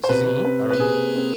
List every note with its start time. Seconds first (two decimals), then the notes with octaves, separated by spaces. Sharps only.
0.04 C5
0.09 C3 B4
0.45 C4 B4
0.70 B4
0.80 C3 G#4
1.16 C4